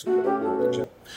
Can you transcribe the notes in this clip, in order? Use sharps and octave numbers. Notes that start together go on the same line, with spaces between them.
A3 F#4
C#4 G4
F#4 A4
B2 B4